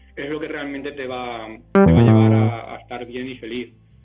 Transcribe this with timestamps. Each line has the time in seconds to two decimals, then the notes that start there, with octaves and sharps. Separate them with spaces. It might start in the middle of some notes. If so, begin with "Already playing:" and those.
1.75 G3
1.86 E2
1.97 A#2
2.08 A2